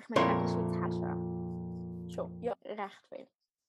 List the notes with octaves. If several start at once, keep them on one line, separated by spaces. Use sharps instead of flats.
F2 A#2 E4 A#4 C#5 C6